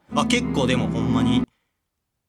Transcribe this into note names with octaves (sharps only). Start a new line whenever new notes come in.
D2 C3 E3 A3 B3
G#3 A#3
G3 A3
A3 B3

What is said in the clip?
あ結構でもほんまに